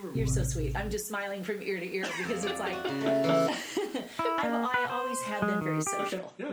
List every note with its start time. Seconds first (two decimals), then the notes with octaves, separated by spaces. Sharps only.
0.15 A1 C3
2.24 F2
2.43 D5
2.73 F#4
2.88 C#3
3.01 A3
3.24 E3
4.19 E4
4.43 A#3
4.74 B4
4.90 C5
5.42 G#3
5.61 D#3
5.87 G4